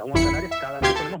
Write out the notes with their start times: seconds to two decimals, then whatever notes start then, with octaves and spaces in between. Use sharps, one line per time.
0.14 G1 F2 E4 B5 B6 C#7
0.51 E5
0.81 D2 B2 F4 G4 C6 G#6
0.95 A4